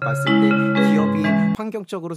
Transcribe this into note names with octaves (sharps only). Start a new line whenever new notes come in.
C#3
G#3 C#4 E4
C#3
G#3 C#4 G#4 B4
G#2
E3 G#3 C#4